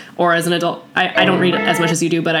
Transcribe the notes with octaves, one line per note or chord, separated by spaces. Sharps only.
C#3 F#3 D#4 E4 C5 E5
G#3 A4 A#4 E5